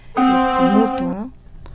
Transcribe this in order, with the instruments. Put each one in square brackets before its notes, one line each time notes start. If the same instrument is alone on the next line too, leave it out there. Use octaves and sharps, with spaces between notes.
[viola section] C4 [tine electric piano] F#5 G5 D#6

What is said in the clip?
este, mutuo, ¿no?